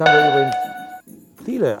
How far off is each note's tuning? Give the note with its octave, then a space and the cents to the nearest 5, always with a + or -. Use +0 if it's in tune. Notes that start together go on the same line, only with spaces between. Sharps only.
F#5 -5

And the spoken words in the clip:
haben wir übrigens viele